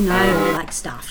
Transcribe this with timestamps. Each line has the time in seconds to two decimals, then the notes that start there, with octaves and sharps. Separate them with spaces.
0.10 A#2
0.30 G2